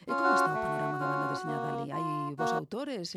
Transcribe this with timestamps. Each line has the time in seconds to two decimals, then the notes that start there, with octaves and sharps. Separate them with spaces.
0.09 C#4 F4
0.24 F#4
0.54 A3
1.00 C#4 F4
1.46 A#3
1.92 F4
2.39 A#3 F#4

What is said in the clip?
E como está o panorama da banda deseñada ali? Hai vos autores,